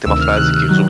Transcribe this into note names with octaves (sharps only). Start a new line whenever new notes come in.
D2 C3 D#3 E6
F6
D2 C3 D#3 F#6
D#3 F#3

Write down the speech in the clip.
uma frase que resume